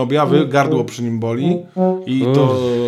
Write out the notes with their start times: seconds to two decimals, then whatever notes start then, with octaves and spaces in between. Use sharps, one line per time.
0.26 F3
0.64 D#3
1.40 F3
1.77 F#3